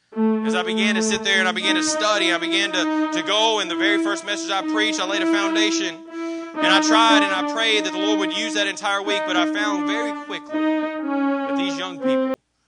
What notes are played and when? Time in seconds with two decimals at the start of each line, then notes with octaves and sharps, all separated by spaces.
0.14 A3
0.63 A3
1.62 D#4
2.12 E4
2.61 D#4
3.60 E4
4.59 D#4
5.08 E4
6.08 E4
6.57 D#4
7.07 D4
7.56 D#4
9.04 D#4
9.54 D4
10.53 D#4
11.03 C#4
12.01 C4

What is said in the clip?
As I began to sit there and I began to study, I began to, to go, and the very first message I preached, I laid a foundation. And I tried and I prayed that the Lord would use that entire week, but I found very quickly that these young people,